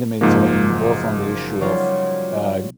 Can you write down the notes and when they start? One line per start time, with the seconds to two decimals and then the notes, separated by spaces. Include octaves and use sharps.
0.21 F#1 G#2 F3 A#3
1.61 F#3 G3 F4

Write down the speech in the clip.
the Mediterranean, both on the issue of uh,